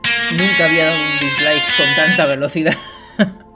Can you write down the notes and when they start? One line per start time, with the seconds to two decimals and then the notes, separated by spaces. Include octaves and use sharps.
0.05 A#3
0.39 C#4
1.22 C5
1.39 F4
1.70 B3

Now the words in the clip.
nunca había dado un dislike con tanta velocidad.